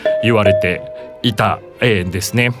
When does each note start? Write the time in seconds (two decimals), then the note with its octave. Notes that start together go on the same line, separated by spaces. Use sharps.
0.06 D#5
0.46 D#5